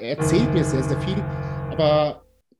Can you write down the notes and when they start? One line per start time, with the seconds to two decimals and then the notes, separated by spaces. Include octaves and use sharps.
0.18 F#1 D#2 D#3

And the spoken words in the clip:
erzählt mir sehr, sehr viel, aber